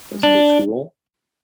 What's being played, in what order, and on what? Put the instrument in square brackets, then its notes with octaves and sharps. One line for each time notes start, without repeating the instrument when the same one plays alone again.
[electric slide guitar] D4